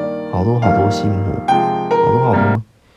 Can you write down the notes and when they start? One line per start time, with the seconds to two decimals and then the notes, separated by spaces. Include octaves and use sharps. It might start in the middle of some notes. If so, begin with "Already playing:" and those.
Already playing: G2 D#3 A#3 D5
0.62 F2 D#3 G3 A#3 F5
1.48 C3 F3 G#3 G5
1.91 A#4
2.33 C3 G3 A#3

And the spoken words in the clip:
好多好多心魔，好多好多